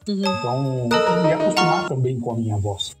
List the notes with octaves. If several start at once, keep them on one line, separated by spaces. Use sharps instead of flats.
C#5 A5 D#6
A4 A#4 D#5 A5 D#6 F#6
A#4
D#4
D#4
F4 F#5 A#5 C#6 F6